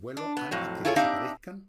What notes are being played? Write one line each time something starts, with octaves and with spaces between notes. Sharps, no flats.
D4
B3
F2 A2 F#3
E4 F4 G#4 A4 B4 C#5
C4 D4 D#4 G4 E5 F5